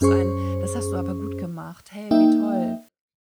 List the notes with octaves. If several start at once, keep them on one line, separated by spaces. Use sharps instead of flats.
F#2 C#4 G#4 C5 C#6
A#3 D#4 E5 G5